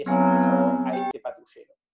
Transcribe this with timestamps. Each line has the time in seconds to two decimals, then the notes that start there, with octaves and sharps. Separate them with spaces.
0.06 C#3 E3 F#3 B3 C4 G#5
0.93 G4 G5